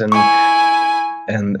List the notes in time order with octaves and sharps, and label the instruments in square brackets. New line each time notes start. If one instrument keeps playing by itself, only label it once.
[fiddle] E4 G#5 [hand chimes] C#6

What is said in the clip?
and and